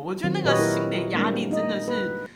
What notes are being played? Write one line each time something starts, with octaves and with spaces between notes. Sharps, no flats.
D#3 F#3 C4
A#2 G4 B4 C#5 D#5
E4 A#4
G3 G#3 A#3 C4 D4
D#4 D#5
B4